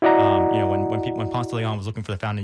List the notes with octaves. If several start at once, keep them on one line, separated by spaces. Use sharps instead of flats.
E4 F#4 D5 D#5 F#5 A#5